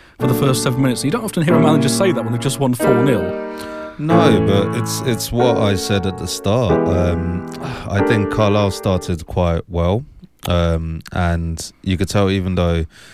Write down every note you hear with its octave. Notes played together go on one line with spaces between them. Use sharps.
A#2 F#3 A3 D4
A#2 G3 A#3 C#4 E4
G3 A#3 D#4
A2 E3 A3 C#4
A3 C#4 F#4 A#4
E3 G#3 B3 E4 G4
A3 D4 G4 A#4